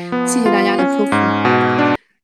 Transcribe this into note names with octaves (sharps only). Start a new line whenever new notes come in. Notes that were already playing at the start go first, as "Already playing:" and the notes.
Already playing: F3
B3
F4
C#4
G#2
B2
D4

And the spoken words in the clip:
谢谢大家的科普。